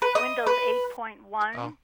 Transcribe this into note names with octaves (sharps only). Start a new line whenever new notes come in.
B4
D#5
B4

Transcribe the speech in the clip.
Windows 8.1 Oh.